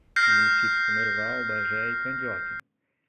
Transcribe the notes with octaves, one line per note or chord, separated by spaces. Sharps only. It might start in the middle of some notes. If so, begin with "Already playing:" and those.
F6 G6 A#6 C7